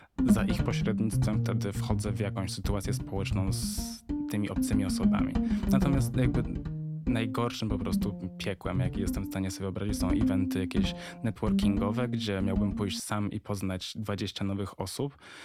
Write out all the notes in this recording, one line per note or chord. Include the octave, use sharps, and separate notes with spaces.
C4
G#3
G3
F3
D3
D#3
G3
C3
G#2
A#2
A#2
G#2
A#2
D#3
D3
C3
D3
C3
G#2
A#2
G#3
A#3
D4
C4
C4
A#3
G#3
C4
A#3
G#3
F3
G3
F3
C3
A#2
C3
D3
D#3
D#3
D3
D#3
C4
C4
A#3
G3
F3
D3
C3
D3
A#3
C4
D4
C4
C4
D4
C4
G3
F3
G3
G#3
A#3
A#3
G#3
A#3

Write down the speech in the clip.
za ich pośrednictwem wtedy wchodzę w jakąś sytuację społeczną z tymi obcymi osobami. Natomiast jakby najgorszym po prostu piekłem, jaki jestem w stanie sobie wyobrazić, są eventy jakieś networkingowe, gdzie miałbym pójść sam i poznać 20 nowych osób.